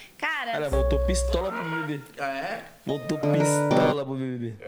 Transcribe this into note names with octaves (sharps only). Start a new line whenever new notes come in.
B1 C#5
D#5
D3
A#4 B4
B2 F#3 G3 D6